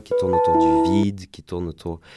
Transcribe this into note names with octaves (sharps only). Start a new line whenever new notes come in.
B4
A5
E4
E4